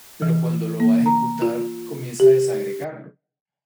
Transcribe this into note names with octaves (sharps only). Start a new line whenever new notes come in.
E3
A#3
A#5
F4
G4